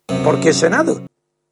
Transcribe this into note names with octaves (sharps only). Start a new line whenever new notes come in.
F#2 C3